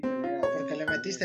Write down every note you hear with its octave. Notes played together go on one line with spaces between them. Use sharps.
C4
F4
C#5
F#6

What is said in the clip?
pelea. Porque le metiste